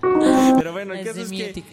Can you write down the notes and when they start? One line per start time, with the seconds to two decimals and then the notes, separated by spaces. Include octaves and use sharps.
0.03 F#4
0.15 D#4
0.26 C4
0.37 C4